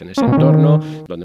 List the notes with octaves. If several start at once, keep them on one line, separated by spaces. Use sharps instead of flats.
C#4
A#3
B2
C#4
D#3